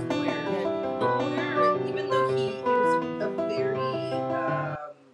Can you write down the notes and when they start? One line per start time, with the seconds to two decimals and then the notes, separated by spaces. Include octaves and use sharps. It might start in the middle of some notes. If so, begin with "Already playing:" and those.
Already playing: B2 E3
0.10 D4
0.28 D4
0.46 G3
0.65 E4
0.83 C4
1.01 B2 B4
1.20 D4
1.38 D4
1.56 F#3 D5
1.74 C3
1.93 C3
2.11 C3 C5
2.29 C3
2.48 C3
2.66 B3 B4
2.84 E3
3.02 B3
3.20 G3
3.38 E4
3.57 C3
3.75 C3 C5
3.93 E4
4.11 C4
4.30 E4 C5
4.48 D3